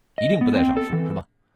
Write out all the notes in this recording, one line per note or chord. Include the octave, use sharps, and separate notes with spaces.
D#5
B3
C4
A4
E3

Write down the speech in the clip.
一定不在少数，是吧？